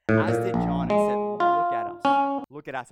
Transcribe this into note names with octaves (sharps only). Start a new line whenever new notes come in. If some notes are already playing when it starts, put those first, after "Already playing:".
A2
A#2
A#1
G#3
F4
C#4